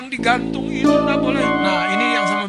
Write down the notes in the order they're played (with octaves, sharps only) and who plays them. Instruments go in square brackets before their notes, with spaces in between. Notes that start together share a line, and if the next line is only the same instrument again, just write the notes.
[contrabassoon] A1
[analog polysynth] D4 D5 D#5
[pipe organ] F#5 C6 C#6